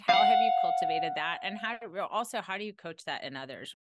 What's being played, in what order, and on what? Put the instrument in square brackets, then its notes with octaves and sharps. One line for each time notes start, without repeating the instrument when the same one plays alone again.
[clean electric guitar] F5 F#5